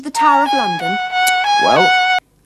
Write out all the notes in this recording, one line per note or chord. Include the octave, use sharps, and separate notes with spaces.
A#5
G#5
F#5
F#5
G#5
F#5